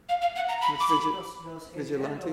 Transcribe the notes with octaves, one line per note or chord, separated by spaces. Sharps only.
F5
F5
F#5
A#5
B5
D6
B5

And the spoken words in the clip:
Sí, vigil- los, los, vigilantes?